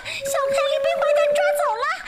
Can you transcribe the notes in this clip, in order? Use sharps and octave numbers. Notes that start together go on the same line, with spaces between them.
C#5
E5
D5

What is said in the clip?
小凯莉被坏蛋抓走了，